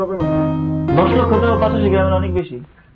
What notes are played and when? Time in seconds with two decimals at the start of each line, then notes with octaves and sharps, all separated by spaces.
0.19 F2 D#3 C4 D#4
0.88 F2 D#3 C4 F4
1.11 A#4
1.33 C5
1.56 F2 D#3 C4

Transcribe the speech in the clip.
হবে না। দশ লক্ষ তো পঁচাশি গ্রামের অনেক বেশি।